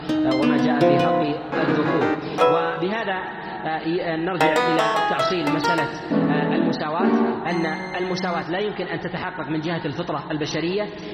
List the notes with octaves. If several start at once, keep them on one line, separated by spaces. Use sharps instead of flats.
D#4
C6
B3
B3
F3
B4
E3 F3 G#3 C4 C#4
D3 D#3 F3 A#3
B3 C#4 E4 F4 G#4 C#5
D4 D#4 G4 A4 A#4
F#3 G#4 B4 E5
D#3
B3
A3
G#4
E5
D4
A#4
A#3
E3 G#3 A3 B3 C#4 D4
A3 A#3 D4 F#4 G4
F#3 C7